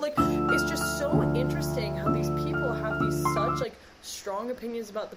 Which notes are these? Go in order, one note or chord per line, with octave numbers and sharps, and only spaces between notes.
D2 D3 F3 E6
F6
F6
D2 D3 F3
D2 D3 F3 E6
F6
F6
D2 D3 F3 E6
C6
D6
E6